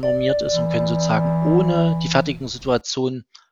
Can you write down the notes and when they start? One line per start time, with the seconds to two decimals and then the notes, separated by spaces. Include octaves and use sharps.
0.03 D5
0.52 E3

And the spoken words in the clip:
normiert ist und können sozusagen ohne die Fertigungssituation